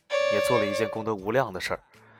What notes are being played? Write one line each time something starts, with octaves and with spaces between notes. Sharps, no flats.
C#5 D5